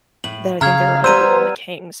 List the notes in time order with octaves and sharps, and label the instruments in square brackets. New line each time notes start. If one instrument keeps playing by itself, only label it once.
[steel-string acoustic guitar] A2 [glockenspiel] F#7
[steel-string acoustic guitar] C#3 [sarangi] F5 [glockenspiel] A#5 F6 G#6
[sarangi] G3 [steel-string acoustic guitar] B3 B4 A#5 [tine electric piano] C5 [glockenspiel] E6 D#7